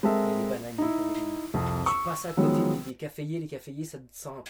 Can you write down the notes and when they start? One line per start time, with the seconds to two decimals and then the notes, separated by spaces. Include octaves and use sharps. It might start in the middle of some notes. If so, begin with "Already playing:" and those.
0.03 G#3 C4 A4 A#4 E5
0.78 D#4 E4
1.54 C2 F2
1.86 C#6 E6
2.37 D#3 F3 F#3 G#3 B3